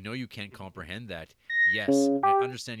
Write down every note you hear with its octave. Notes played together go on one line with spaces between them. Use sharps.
A#6
C#3
G4